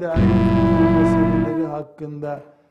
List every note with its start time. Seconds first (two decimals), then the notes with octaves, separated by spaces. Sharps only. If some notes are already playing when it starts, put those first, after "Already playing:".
0.16 F#1 F#2 A#2 G3 E4